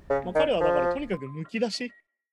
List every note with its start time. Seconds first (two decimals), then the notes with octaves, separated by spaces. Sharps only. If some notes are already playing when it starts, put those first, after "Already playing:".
0.10 C#3
0.35 D#3
0.60 F3